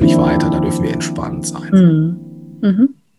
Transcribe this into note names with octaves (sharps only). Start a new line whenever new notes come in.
D#3 F3 A#3 C4 D4 E4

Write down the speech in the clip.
nicht weiter. Da dürfen wir entspannt sein. Mhm.